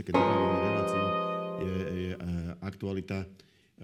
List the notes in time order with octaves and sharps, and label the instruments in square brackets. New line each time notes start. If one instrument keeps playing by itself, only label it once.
[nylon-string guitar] F3 G#3 A#4 [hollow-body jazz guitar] C#4 [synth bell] G4 B4 C6 [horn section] D#5